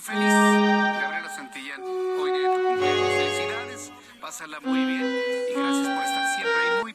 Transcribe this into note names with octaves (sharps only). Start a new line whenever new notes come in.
G#3 D#5 G5 A#5 D6
F#4
G2 G#4 C#5
C4
B4
C#4
G5
A#4